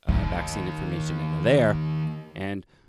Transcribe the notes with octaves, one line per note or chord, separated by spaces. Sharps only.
D#2 D#3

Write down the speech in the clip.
uh, vaccine information into there. And